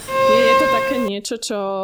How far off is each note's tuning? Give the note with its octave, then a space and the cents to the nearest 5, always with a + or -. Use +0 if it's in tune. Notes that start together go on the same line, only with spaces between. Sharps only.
C5 +30